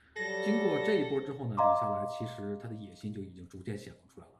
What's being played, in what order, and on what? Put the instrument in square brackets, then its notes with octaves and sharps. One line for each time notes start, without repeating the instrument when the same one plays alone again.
[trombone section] F#3 G3 [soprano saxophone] A4 [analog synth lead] A#6
[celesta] D#5 F5 A#5 C6 D6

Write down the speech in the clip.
经过这一波之后呢，李笑来其实他的野心就已经逐渐显露出来了。